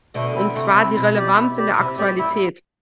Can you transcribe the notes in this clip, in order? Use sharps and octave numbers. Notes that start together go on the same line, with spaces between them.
B2 D3 A3
C4 E4
C3 A3
C4 E4
B2 E4
G4 D5
E4
G4 D5
C3 E4
A2 G4 D5
F#2 E4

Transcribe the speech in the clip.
Und zwar die Relevanz in der Aktualität.